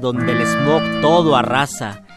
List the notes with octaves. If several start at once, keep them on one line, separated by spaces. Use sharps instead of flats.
A2 E3 D5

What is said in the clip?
donde el smog todo arrasa.